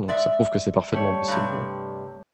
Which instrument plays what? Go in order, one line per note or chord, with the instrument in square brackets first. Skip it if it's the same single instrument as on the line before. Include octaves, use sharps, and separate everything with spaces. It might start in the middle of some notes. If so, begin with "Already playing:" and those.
[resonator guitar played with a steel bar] G#3 D5 E5
[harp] G3 A3 C#5
[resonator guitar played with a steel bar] G2 C3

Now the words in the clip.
Donc, ça prouve que c'est parfaitement possible.